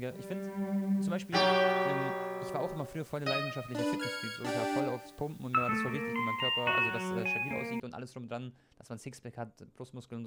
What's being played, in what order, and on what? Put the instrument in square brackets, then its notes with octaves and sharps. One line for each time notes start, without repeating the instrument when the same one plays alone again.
[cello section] G3
[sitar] B2 F#3 G4
D#5
[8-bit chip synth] D4 B4
F6 G#6 C#7
D4 G4 G5
[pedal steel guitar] E6
A3
A#3
C6
A#5
F#4
F#3
G#5
A#3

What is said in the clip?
Gell? Ich finde, zum Beispiel, ähm, ich war auch immer früher voll der leidenschaftliche Fitness-Typ. So, ich war voll aufs Pumpen und mir war das voll wichtig, wie mein Körper, also das äh, stabil aussieht und alles drum dran, dass man Sixpack hat, Brustmuskeln und